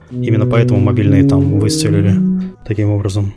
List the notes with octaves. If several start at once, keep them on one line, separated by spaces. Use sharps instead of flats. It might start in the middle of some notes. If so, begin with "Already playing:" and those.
B2
C#3
D#3
F#3